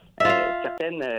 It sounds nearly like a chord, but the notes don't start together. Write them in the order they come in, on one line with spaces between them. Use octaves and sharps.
E5 F4 F5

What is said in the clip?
euh, certaines